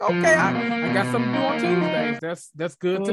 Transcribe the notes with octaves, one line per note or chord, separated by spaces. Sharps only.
F3
F2
B2
A#3
A#3
B2
B2
B2
D#4
A#3
F3
D#4
A#3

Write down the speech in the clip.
Okay, I I got something to do on Tuesdays. That's that's good mm-hmm.